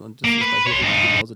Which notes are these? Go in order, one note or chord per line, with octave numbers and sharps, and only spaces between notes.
A#3
B4
C#5 C6
G2 D#4